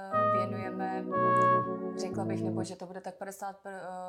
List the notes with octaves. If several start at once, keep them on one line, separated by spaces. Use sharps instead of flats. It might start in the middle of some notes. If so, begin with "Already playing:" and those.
A2 G#3 B3 D#5
F#3 B3 D#4
B2 F#3 A3 D#4 F#4 C#5
F#3 A3 C#4 F#4
A2 E3 A3 E4